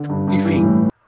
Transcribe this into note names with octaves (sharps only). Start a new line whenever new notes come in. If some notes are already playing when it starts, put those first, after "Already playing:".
Already playing: D3
G2
G2
E3
A2